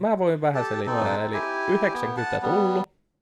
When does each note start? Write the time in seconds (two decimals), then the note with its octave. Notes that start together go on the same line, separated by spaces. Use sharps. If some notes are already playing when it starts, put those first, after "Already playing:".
0.55 G4 A4 A5
0.87 C4 D#4 A4
1.34 E4 G4 G#5
1.93 B3
2.17 F#5 A5
2.42 G3 B3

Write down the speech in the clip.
Mä voin vähän selittää, Joo. eli 90 tullut.